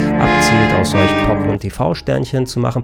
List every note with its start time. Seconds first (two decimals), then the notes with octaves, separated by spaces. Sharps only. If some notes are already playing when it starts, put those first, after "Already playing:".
Already playing: D2 D3 F3
0.20 F4 G#4
0.92 G2 D3 G#3 D#4 G4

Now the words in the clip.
abzielt, aus solch Pop- und TV-Sternchen zu machen.